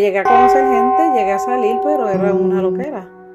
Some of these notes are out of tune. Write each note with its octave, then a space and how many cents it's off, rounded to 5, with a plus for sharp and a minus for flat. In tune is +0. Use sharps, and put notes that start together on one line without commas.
G4 +30 F#5 +45 C6 +5
F#3 +0 F#4 +0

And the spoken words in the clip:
llegué a conocer gente, llegué a salir, pero era una loquera,